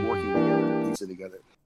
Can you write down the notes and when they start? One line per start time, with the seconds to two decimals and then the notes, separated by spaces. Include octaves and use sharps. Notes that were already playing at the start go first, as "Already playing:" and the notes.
Already playing: G4
0.34 E3 A#3 D4